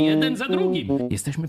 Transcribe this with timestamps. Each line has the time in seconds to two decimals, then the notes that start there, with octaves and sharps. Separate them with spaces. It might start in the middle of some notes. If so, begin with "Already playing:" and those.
Already playing: D#3
0.49 F#3
0.89 C#3
0.99 B2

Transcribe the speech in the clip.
jeden za drugim. Jesteśmy